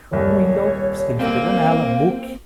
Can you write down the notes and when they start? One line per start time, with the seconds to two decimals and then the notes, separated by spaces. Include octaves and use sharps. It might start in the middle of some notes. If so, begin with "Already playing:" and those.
0.11 D#1 C2 C#5
1.19 A#3 C4 F5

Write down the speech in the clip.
window, que significa janela, book,